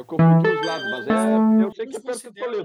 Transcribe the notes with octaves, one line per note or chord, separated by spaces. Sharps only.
E3
A4
G6
A3